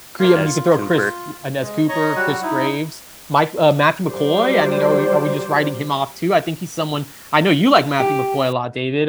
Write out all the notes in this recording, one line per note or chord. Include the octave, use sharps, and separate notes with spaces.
A#3 F4 F5
F4
G#3
C#5 D#5 A#5 C#6
F#3 G3 F#4 F#5
D#4 E4
F#3 G3 C5 D5
G4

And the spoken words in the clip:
Mean, you can throw Chris, Cooper. Anez Cooper, Chris Graves, Mike, uh, Matthew McCoy. I mean, are we are we just writing him off too? I think he's someone. I know you like Matthew McCoy a lot, David.